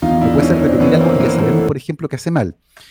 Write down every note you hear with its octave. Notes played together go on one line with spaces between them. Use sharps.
E2 D#4 F4
D4 E4
E3 C#4 D#4
C4 D4
E3 B3 C#4
A#3 C4
E3 A#3
A3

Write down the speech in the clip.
No puede ser repetir algo que ya sabemos, por ejemplo, que hace mal.